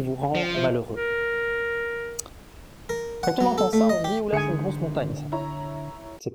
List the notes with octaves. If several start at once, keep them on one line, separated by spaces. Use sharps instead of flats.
F3 C5
F4 C5 E5
A#4
A#4
F#5
F#3
A4
A3
D#5
G4
G#2 D3 G#4 G#5 C#7
E4 C#5 A#5